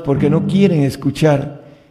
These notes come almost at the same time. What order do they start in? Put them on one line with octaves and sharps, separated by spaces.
D3 G3 G#3